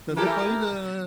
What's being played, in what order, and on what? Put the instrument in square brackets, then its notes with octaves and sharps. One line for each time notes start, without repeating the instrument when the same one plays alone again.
[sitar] E4 G4 A4 [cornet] A#4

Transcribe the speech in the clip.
Vous n'avez pas eu de...